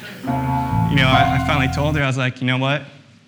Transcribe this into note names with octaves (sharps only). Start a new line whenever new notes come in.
D#2 C3
A1
E1 C4 C#4 F5 F#5 C6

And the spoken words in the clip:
you know, I, I, finally told her, I was like, you know what?